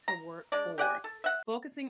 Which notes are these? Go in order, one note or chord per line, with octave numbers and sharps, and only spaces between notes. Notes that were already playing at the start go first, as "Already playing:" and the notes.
A#5
G#3 D4 D5
G4 D5 F#5 G#5
A4
E5 F#5